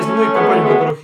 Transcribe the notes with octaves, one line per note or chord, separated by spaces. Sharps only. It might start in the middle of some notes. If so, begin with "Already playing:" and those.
Already playing: A3 C#4
G#3 B3
F#3 A3
G#3 B3